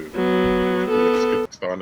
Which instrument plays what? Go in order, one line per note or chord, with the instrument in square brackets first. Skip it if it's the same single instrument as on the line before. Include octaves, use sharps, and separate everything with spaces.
[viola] F#3 B3
B3 A4